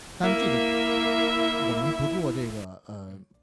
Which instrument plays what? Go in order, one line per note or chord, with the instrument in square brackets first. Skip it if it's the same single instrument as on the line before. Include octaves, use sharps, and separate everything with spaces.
[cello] A#3 [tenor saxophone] E4 [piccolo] E5